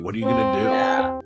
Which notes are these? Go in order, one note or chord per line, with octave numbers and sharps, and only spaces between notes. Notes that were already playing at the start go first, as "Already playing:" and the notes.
C4
C4